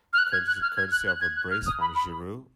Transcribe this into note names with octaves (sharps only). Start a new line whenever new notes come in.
F6
F#6
G#6
F#6
F6
G#6
F#6
F#6
G#6
F#6
F6
D#6
B5
B5